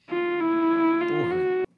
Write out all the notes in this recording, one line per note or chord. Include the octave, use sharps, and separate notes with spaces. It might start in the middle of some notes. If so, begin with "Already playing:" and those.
F4
E4
F4
F#4